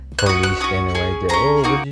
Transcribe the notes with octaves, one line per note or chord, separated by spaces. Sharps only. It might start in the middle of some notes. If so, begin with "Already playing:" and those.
F#6
C#4 F#4 D#6
F#6
C#4 F#4 D#6
C#4 G#4
C#4 G#4 A#5
A#3 D#4 F#4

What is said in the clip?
Police standing right there. Oh, what you